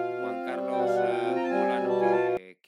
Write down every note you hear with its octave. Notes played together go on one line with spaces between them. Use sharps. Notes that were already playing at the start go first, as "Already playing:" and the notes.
Already playing: B2 F4 F5
C4
G3
B2 G5
F#5
F5
F4 F#5
G5
C4
A#5
A5
G3 G#5
B2
A5
F4 G#5
A5